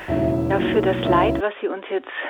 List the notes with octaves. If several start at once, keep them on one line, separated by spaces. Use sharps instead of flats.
E1 D#2 C#3 F#3 E4 E5
B1 A#2 F#3
C#2 C#3 F#3 E4 E5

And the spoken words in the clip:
ja für das Leid, was Sie uns jetzt